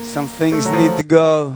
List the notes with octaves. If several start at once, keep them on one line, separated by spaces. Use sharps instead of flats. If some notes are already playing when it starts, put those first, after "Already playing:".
Already playing: A#3
A3
F#3
F3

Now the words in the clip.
Some things need to go.